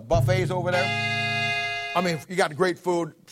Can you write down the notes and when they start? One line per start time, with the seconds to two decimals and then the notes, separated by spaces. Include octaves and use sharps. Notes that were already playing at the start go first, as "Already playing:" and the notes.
0.13 A2 C#3
0.72 G#4 F5